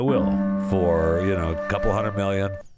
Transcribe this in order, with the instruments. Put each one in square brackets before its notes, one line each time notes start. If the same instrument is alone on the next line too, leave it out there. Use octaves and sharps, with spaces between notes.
[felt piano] G2 [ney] D5